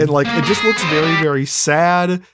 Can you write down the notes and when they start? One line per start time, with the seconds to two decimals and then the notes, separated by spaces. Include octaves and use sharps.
0.25 A#3
0.44 G#4 A#5
0.57 G#4
0.77 B3 C5
0.89 C#4 D#5
1.02 G3 G4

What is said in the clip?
and like it just looks very very sad.